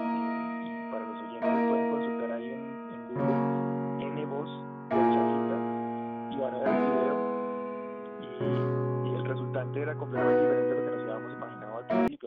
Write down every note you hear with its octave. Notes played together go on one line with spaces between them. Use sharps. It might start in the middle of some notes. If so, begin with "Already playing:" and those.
Already playing: A#3 E4 A#4 D#5
A#3 E4 A#4 D#5
C#3 F#3 A#3 C#4
A#2 A#3 E4 G#4
G#3 B3 E4
B2 G#3 C#4
B3 D#4 F#4 B4 D#5
F#3 A#3 E4